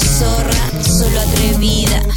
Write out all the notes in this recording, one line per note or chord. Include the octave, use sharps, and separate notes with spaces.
C#3
A2
C3
B2
D#3
F3
C3
E2
A3
G#3
D#1
E1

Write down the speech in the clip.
zorra, solo atrevida.